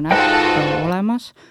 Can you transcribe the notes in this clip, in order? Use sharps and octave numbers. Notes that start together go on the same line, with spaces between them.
G#2 F4 F#4 A4 B4 D#5 G5